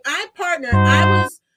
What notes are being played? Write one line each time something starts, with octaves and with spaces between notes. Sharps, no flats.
G2 D#4 F#4 C5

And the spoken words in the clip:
I partner. I was